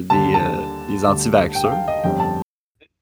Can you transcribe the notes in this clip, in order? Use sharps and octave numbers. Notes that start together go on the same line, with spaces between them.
D#2 D3 G3 A5
A5
D2 D3 G3
G5
F5
G5
D#5
G1 F2 D3 G3 G5
A5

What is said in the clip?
des, des anti-vaxxers.